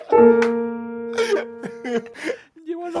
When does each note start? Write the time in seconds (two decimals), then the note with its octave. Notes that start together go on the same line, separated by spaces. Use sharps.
0.12 A4
0.17 A#3 A#4